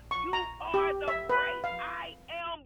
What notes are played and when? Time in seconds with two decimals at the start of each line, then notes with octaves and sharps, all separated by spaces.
0.11 C#6
0.33 A#5
0.74 G4
1.08 E5
1.30 B4
1.64 F5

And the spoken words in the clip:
You are the great I am.